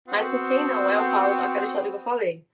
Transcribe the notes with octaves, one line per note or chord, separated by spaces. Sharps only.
B3 C4 F#4